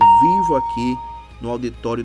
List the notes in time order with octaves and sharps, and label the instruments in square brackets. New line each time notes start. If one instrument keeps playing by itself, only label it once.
[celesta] A#5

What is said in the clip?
vivo aqui no auditório